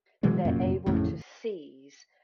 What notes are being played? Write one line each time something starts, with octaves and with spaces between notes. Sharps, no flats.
B2 E3 F#3 G#3
F1 F#2 A#2
A1 F2 A2 C#3